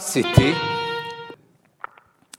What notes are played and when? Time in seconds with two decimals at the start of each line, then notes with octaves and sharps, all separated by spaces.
0.24 F4
0.33 B4
0.43 F#4
0.52 A#4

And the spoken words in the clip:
c'était